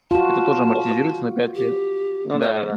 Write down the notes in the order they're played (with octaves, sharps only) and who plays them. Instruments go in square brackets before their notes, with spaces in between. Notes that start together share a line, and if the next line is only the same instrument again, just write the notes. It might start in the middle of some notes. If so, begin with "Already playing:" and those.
[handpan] F4 F#4 [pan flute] A5
[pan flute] G4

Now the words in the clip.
Это тоже амортизируется Ох. на 5 лет. Ну да, да.